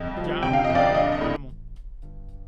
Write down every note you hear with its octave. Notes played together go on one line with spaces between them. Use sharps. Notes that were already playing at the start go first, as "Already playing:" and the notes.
Already playing: F2 G3 D#5
F3
C3 G5
F5
F2 D#5
D5 F5
A#1 D#5
D#5
A2